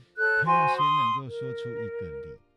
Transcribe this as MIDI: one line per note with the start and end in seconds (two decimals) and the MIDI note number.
0.18 0.42 69
0.18 0.42 73
0.18 0.42 90
0.46 0.76 66
0.46 0.76 72
0.46 0.76 80
0.46 0.76 84
0.77 1.15 84
0.77 1.15 87
1.26 2.31 70